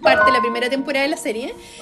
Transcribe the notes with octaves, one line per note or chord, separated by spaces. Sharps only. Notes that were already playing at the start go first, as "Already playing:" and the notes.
D#5
F#6
C6